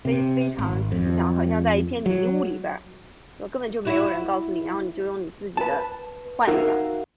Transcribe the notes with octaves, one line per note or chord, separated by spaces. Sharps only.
C3
G#1
F2
F#3
E4 F#4
B4 A5
D#4 F#4 A#4 E5 F5 A#5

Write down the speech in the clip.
非非常就是想，好像在一片迷雾里边，根本就没有人告诉你，然后你就用你自己的幻想